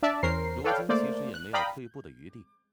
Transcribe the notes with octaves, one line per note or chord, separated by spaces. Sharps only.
D4 D5 E5 A5
E2 C#4 A#4 C5 C7
A4 B4 C#5 D5 F5 G5
A3 A#3 C5 D5
F#6
D5 F5 G5 A#5 B5 D#6